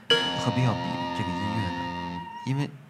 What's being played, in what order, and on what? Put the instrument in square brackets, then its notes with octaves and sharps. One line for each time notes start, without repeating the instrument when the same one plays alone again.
[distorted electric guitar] F2 [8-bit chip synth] A#4 G#6 [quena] A#5 [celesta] F#7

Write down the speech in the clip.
何必要比这个音乐呢？因为